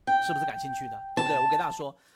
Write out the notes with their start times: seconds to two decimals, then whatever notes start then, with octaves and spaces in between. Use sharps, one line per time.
0.07 G5
1.17 A5